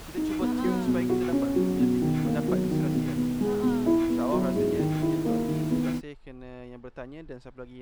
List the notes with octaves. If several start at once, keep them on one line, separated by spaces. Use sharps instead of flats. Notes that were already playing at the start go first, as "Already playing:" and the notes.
D#4
B3
F#3
B2
F#4
C#4
F#3
B2
D#3
A#3
F#3
D#3
B2
B3
G#3
B2
E4
B3
F#3
G#2
D#3
E4
A#3
D#3
B3